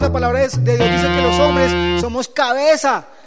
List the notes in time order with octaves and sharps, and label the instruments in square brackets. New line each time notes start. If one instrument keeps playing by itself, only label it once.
[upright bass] E2 E4
B2 D3
[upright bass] D#2 [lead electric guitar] F3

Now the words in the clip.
La palabra de Dios dice que los hombres somos cabeza,